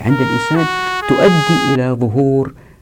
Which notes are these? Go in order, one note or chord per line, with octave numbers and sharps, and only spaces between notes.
A#4
F#4
G#4